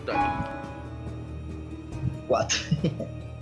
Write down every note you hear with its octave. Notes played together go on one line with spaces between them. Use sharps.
C3 D4 E4 C#5 G#5